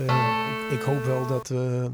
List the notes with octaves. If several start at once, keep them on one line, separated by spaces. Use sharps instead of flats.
A3